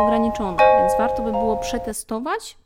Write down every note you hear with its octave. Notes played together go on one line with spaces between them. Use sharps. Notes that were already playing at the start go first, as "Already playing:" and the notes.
Already playing: D#5 G#5 C6
C5 D#5 G#5 C#6
C5 F5 A#5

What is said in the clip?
ograniczona, więc warto by było przetestować,